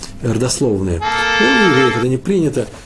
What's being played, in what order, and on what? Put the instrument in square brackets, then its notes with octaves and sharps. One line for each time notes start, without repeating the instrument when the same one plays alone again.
[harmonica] A#3 A4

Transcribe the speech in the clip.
родословные. Ну, у евреев это не принято.